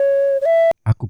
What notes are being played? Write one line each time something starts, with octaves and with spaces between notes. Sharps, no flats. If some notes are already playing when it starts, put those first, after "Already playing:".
Already playing: C#5
C#5
E5